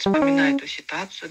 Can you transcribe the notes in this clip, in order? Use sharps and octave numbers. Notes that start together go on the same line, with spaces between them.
G3
D#4
C#4